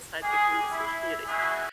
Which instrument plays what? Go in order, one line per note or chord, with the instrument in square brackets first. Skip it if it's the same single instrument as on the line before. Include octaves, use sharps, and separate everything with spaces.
[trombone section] G#3 G4 G#4
E4
B2 E4 F#4 G#4